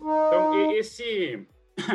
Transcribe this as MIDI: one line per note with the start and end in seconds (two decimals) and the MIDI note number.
0.02 0.69 63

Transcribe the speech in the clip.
Então, esse